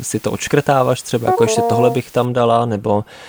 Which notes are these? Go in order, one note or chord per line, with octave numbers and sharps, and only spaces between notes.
F#4
A#4
A3
A#3